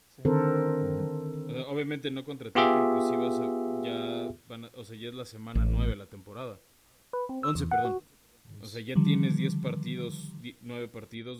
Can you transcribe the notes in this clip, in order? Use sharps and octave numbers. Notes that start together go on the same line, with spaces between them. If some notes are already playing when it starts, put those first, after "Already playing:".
D3 D#3 C4 A4 A#4 C5
B3 F4 G4 G#4 E5
A1
B4
C4
E6
E2
F#5
F#4
D3 D#3 F3 G3